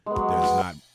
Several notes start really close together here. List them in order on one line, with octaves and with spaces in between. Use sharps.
G#3 B3 F#3